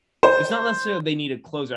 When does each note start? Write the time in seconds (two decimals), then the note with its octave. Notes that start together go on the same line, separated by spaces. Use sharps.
0.23 C5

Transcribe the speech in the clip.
it's not necessarily they need a closer.